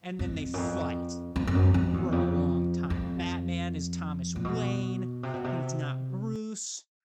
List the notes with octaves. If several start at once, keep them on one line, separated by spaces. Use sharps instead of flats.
F2
F#2
F2
F2
F2
F#2
F2
E2
F2
F2
A#2
B2
C3
B2
C3